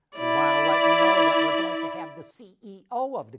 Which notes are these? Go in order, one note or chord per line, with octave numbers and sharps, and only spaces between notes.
E4 D5